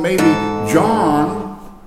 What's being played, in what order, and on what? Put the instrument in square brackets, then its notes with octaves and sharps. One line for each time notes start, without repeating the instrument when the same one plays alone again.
[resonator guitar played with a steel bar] G#2 [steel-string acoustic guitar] A4